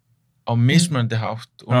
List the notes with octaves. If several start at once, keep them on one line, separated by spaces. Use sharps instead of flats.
F3